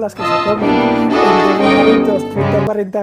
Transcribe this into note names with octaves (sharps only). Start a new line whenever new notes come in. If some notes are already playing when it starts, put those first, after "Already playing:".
F4 D#5 A5 E6
B2 G3 A#3 B3 D4 E4
D4 E4 F#4 G#4 A4 D#5
G1 C#4 D#4 D#5 G5
A4
G2 C#3 G3 G#3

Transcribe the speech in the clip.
las que se comen en dos bocaditos, 30 a 40